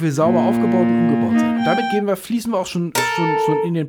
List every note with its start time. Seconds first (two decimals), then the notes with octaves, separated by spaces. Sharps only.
0.23 A#2
1.31 A#3 D#4
1.60 G5
2.95 A4 A#4